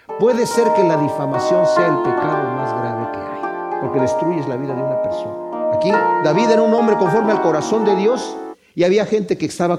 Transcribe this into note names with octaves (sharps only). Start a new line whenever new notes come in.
G3 A4
A#4
C4 D#4 A#4
A4
G3 G4
C4 D#4 F#4
A3 F4
F#4
D4 F4
G4
A3
D4 F4
F3 G4
G#4
G#3 B3
A#4
F3
G#3 B3
F3
A#3 D#4
F3 A4 A#4
A#3 D#4
A#3 G#4
G4
C#4 E4
F#4
A#3
A4
G#4
C#4 E4
A4